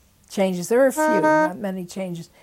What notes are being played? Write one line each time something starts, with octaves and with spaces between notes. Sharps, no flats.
D#4
D#4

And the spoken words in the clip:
changes. There are a few, not many changes.